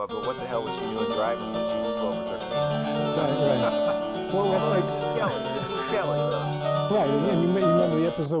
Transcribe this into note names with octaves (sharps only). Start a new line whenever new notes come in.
A#3
C3 C5
F#3
C3
F#3 A#4
A2 G4
A#3 A#4
A2 D5
F#3
A2
F#3 D5
A2
A#3
A2
F#3
A2
F#3 C5
D3 D5
C5
A3 G5
D3 G5
F#3 A#4
A4
D3 C4
F#3 C4
A2 D4
C4
A3 D4
A2 D4
F#3
A2
F#3 F#4
D3
A3
D3 G4
F#3
D3
F#3 A#4
C3
A3
C3 A#4
F#3 A4
A4
C3 G4
F#3 A4
D3
A#3
D3 C5
F#3 G5
F#5
D3 D#5
F#3 D5
C3
A3
C3
F#3
C3
F#3 D#5
A#2
F#5
A#3
A#2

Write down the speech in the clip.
uh, but what the hell was she doing driving when she was twelve or thirteen? Right, right. Well, what's like this is Kelly. This is Kelly though. right, and, and you you remember the episode